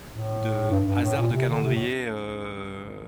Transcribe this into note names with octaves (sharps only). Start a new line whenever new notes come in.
A2
G2
G2
A2
A#2
C3
D3
C3
A2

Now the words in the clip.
de hasard de calendrier